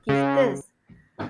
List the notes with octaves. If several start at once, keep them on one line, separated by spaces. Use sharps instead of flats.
C#3